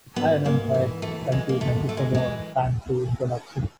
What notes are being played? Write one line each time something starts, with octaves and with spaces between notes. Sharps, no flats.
G#2 B3
G#2 A#3
E3
E3 A3
G#2 G#3
A#3
G#2 A3
E3 A3
G#3
E3 G#3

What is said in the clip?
Hi Anant, hi. Thank you. Thank you for your time to introduction.